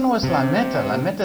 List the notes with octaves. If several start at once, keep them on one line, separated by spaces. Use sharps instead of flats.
C3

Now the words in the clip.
no es la meta, la meta